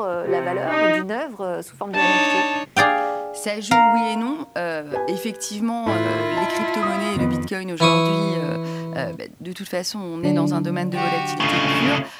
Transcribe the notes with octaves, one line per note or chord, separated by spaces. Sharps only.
C3
D#4
D4 D#4 C#5 A5
G#4 D5 F5 G5
A#4 F5
G4 B4 G#5
A2 E4 F4
D#4 A5
F5 D#6
F2 D#3 B3
E3 E4 C#6 D#6
D3 F#3 D4
F#4 G4
C#3 A3 F4 D#5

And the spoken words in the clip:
euh, la valeur d'une œuvre euh, sous forme de NFT ça joue oui et non. Euh, effectivement, les crypto-monnaies et le Bitcoin aujourd'hui, bah, de toute façon, on est dans un domaine de volatilité pure.